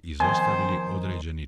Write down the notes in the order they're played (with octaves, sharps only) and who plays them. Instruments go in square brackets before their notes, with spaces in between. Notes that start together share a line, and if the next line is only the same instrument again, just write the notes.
[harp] D#3 [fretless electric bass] F3 B3 C4 [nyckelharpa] C5 [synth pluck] G#5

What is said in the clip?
izostavili određeni